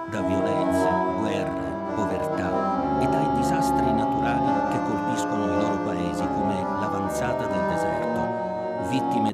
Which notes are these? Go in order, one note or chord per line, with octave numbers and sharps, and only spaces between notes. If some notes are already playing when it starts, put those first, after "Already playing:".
Already playing: E4
F#2
D#3
F#2
F#3
F#2
D#3
F#2
G3
F#2 D4
D#3
F#2 E4
G3 C4
D2 C#4
C3
D2
F3
D2
C3
D2
F3
G#2 D4
F3
F3
G#2
G#2
F3
F3
G#2
D2 C#4
C3
C#4
G3 D4
E3
D2 D#4
C3
G3
E3
A#2
F#3
F#3
A#2
A#2 C#4
F#3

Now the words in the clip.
da violenze, guerre, povertà e dai disastri naturali che colpiscono i loro paesi come l'avanzata del deserto, vittime